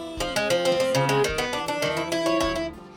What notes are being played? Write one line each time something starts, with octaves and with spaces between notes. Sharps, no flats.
F3
G#3
F3
C4
F3
C#3
G#3
D#3
B3
D4
D4
D#3
E4
E4
C#5
E4
E4